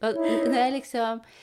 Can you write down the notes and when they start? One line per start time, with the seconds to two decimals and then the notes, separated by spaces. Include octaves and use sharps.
0.09 C#5
0.12 E4
0.15 D#4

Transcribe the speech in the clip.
Og det, liksom